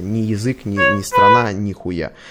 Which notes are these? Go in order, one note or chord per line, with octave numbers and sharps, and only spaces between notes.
C#5
B4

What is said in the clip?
Ни язык, ни, ни страна, ни хуя.